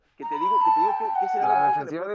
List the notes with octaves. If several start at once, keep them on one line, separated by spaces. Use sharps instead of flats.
A#5
B5
A5
G5
F#5
G#5